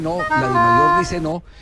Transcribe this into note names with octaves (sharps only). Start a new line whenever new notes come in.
D#5
D#4
G4
F4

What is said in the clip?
no, la Dimayor dice no,